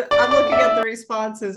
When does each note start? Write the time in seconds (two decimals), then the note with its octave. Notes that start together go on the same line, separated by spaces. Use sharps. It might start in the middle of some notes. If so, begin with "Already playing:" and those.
0.11 D5
0.31 D5
0.52 E5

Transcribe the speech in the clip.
at the I'm looking at the responses.